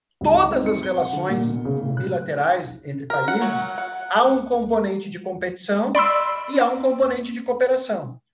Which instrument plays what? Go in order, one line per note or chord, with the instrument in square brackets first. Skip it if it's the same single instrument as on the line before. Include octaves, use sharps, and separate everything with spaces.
[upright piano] C#2
D#4
C4
C#7
G7
F#5
D3
A#2
B2
C#3
A2
F#6
[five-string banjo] A#4
F#5
F#3
F#5
[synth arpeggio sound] D5 B5 C6 E6